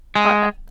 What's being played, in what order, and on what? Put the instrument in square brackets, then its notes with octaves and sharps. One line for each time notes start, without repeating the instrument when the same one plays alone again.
[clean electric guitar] G#3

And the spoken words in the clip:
I